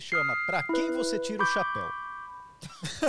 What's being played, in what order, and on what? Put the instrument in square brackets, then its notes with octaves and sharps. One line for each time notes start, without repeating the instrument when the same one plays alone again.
[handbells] D#6 F6 C7
E4 B4
B5 C#6 D6 G6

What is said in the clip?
chama Pra quem você tira o chapéu?